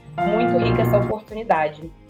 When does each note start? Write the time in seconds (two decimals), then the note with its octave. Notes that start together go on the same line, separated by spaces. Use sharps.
0.18 F3 F5
0.40 A#2
0.62 B1
0.83 B1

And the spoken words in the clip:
Muito rica essa oportunidade.